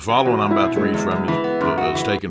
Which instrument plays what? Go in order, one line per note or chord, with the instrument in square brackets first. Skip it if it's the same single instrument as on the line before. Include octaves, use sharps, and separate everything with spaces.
[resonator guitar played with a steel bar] F#3
[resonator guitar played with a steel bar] E2 [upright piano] F#4
[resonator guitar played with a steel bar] E2
[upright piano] E4
[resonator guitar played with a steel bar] B2
[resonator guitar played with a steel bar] F#3 [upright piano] G#3
[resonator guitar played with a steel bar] E2
E2
E3
B3
F#2
F#4
E3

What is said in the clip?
following I'm about to read from is, uh, is taken